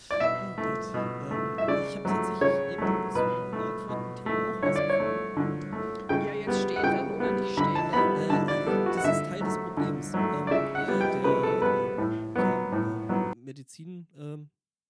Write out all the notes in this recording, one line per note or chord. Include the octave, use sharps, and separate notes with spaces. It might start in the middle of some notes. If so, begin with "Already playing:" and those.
D5
B2 E5
A3
B2
A3
E5
C#3 D5
F#3 A3
C#3 C#5
F#3 A3
B2 B4
A3
B2
A3
D3 C#5
D5
C#5
A3
D3
A3
C#3 G5
G3 B3
F#5
C#3 G5
G3 B3
D3 B5
A5
G3 B3 B5
D3 A5
D5
G3 B3 A4
F#4
F#5
D3 E5
F#3 A3
D3
F#3 A3
D5
C#3 E5
F#5
G3 B3
G5
C#3 B4
A4
G3 B3 B4
A2
F#3 B3
A2
F#3 B3